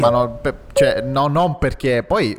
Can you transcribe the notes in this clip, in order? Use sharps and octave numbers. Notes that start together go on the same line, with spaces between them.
D5
C#5